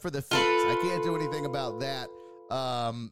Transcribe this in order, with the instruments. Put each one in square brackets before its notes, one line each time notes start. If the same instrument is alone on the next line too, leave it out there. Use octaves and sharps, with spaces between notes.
[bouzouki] F4 A4 B4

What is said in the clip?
for the fees. I can't do anything about that. Um,